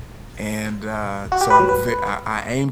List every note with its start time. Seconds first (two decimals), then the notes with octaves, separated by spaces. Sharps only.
1.32 F#4
1.41 G4
1.50 B4
1.60 F#3
1.69 B4